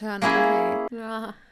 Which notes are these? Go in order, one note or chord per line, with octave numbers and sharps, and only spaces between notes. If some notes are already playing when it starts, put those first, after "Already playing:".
A#3 C#4 E4 G#4